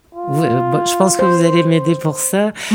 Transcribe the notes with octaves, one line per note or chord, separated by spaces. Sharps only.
F4
C5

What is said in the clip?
euh, je pense que vous allez m'aider pour ça.